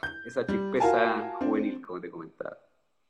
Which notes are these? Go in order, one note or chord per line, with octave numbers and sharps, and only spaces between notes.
G6
G3
F4 F#4 A#4 F5 G#5 A5
C4 D4